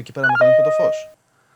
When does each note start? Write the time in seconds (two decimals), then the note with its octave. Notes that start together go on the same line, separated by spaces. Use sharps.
0.23 F#6
0.29 G#5
0.35 F6
0.41 D#5